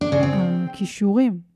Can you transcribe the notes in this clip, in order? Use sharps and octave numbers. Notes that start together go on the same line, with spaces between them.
D4
C#3
C4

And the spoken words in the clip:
הכישורים